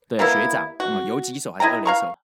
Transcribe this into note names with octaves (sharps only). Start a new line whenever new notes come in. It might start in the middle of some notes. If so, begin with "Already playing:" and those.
G3 A#3 B3 E4
F#4
E4 D#5 G5 A#5
F5 A#5 C#6